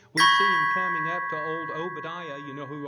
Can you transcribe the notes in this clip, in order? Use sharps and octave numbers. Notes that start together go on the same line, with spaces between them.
B5 C#6 G6 G#6 A#6 B6